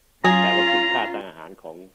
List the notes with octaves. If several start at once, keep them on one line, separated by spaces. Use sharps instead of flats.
F#3 C#4 F4 G#4 A#5